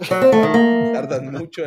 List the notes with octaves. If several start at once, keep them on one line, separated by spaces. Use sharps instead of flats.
F#3
C4
A3
D#3
A#3